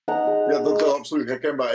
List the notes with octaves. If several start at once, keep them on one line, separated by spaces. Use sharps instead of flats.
D#4 F#5 A#5
G#3
G#3
G#3